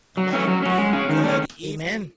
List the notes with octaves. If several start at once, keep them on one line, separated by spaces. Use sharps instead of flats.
F#3
A3 C#4
F#3
C#4 F#4
G#3
C#4 G#4
D#3
A3 C#4